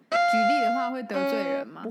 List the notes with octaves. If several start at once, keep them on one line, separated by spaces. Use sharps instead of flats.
F5
C#4